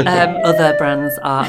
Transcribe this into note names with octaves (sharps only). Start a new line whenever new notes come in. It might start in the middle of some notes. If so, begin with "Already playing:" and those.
F5
F5
E5
D#5
D5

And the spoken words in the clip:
UK. um, other brands are